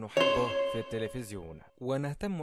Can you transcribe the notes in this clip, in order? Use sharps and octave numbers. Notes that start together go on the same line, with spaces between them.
C#5 C6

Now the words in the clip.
نحبه في التلفزيون. ونهتم